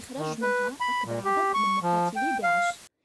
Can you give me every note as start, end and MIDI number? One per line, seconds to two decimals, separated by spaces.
0.18 0.33 51
0.42 0.68 71
0.80 1.03 83
1.06 1.19 46
1.24 1.52 67
1.54 1.79 85
1.82 2.08 53
2.16 2.37 79
2.43 2.70 77